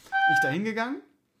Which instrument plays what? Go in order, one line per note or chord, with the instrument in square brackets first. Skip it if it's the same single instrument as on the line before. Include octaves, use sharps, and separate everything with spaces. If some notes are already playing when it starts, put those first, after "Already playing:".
[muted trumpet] G5